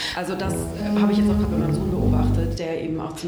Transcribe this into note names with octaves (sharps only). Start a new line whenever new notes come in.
E2
G#3
D2
G1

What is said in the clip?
Also das habe ich jetzt auch gerade bei meinem Sohn beobachtet, der eben auch zu